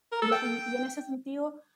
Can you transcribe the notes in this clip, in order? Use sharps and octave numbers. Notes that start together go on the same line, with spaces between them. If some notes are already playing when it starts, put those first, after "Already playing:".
A#4
A4
G5